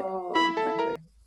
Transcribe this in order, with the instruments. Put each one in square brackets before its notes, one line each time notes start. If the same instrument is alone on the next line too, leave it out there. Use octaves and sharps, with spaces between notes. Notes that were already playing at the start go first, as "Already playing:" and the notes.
Already playing: [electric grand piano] F5
[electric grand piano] E4 E5 [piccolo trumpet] B5
[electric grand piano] A4 A5
A#4 A#5